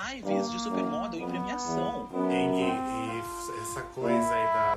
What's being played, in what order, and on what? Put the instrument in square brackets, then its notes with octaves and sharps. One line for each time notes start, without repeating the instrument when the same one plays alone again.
[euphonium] G2 [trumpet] A#3
[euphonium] F#2
[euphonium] F2 [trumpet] B3
[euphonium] E2
[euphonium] F#2 [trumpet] B3
[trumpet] C4
F4
[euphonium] A#2 [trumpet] E4